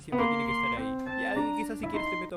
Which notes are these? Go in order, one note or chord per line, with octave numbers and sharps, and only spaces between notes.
B3
A#3 C6
C6
C4
C4 A5
D4 A#5
E4
D#4 C6